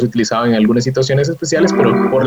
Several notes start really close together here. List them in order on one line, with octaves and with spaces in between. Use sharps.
G3 E4 F#4 G4 A#3